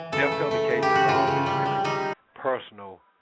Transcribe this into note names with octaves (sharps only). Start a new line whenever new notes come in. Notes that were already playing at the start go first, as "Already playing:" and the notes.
Already playing: E3
C#3 A4
A3
A3
C#3
G4
E3
F#4
C#3 F4
C#3
G3
G3
G3 D#4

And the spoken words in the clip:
death penalty cases are always really personal